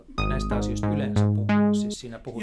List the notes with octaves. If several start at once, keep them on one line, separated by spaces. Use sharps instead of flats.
G#1 D#6
G#2
G#2
G#2
G#3